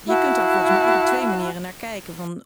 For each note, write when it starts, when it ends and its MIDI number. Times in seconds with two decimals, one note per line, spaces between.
0.08 1.49 64
0.08 1.49 66
0.08 1.49 77
0.08 1.49 81